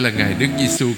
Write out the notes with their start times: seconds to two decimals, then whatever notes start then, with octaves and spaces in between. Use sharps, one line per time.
0.15 E2 C#4
0.40 C#3
0.51 E4